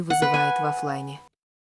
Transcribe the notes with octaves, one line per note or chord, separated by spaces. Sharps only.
F#5
B4
G#5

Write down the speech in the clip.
вызывает в офлайне.